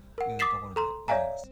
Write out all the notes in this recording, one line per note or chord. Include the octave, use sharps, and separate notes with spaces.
A#4 F#5
D6 D#6 A6 B6 C7 E7
A4 A#5 C6
C#5 D5 E5 F5 G#5 A#5